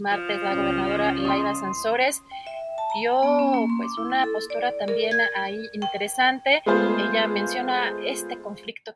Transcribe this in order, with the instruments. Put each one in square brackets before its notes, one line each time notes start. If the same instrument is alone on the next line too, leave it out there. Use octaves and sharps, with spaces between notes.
[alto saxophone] F3
[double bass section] C#2 C#4
[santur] D#5 C6
[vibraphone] G5
E5
A5
A#5
B3
C#4
A#3
C6
D6
E4
A4
[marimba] D5
A#4
G#6
G5
[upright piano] G#3 A3 B3 F4 G#4 C5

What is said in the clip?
martes la gobernadora Laida Sansores, dio pues una postura también ahí interesante. Ella menciona este conflicto